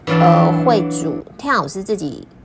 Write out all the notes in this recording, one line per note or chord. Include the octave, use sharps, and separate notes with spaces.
E3 F#3 D4 F5 A5